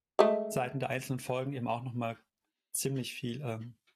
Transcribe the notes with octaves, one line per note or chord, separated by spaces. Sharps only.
G#3 A3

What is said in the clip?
Seiten der einzelnen Folgen eben auch nochmal ziemlich viel ähm,